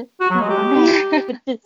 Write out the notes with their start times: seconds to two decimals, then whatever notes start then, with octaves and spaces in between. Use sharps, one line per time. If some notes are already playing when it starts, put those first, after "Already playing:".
0.20 F#4
0.30 F#3
0.40 G#3
0.50 G4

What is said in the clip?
Och den andra bara nej, sover du?